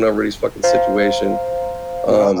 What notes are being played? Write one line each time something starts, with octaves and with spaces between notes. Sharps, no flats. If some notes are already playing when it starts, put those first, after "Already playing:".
C5 F5 A#5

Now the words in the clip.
know everybody's fucking situation. Um,